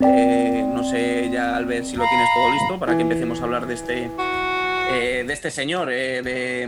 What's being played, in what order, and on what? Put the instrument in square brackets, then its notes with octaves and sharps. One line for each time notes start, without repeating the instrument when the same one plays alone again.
[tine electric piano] C4 D5 G5
[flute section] F5 A#5 B5
[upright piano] E3
[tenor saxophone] F#4